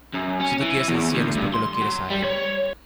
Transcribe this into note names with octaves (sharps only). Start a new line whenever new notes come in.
F#2
C#4
E3
E2
D2
G2
C6
F#3
G3
C#5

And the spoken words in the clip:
Si tú quieres el cielo es porque lo quieres a Él.